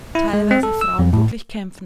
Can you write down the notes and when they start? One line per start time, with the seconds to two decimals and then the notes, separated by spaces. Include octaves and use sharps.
0.15 E4
0.33 G#3
0.51 C4
0.63 A4
0.81 E6
0.99 F2
1.13 A2